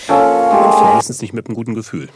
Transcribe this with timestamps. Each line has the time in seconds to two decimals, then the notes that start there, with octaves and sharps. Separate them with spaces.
0.09 F3 A#3 C#4 A4
0.51 G#3 A3 G4 A4
0.83 A#4